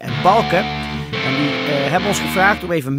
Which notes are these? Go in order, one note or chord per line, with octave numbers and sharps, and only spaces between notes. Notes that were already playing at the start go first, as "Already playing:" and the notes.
D2
A3 C4
D#2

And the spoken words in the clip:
en balken. En die eh, hebben ons gevraagd om even